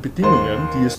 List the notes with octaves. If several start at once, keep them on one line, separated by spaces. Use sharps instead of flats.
D#2 C5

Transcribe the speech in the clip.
Bedingungen, die es